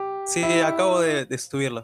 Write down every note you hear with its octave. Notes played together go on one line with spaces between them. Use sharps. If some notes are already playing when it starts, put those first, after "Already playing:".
Already playing: G4
E4